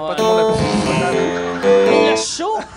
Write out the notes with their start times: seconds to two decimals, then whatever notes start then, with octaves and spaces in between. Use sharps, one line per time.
0.18 A3
0.59 G#2
0.86 C3
1.12 F2
1.63 G2
1.86 A2